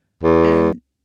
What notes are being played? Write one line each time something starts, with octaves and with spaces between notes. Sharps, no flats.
E2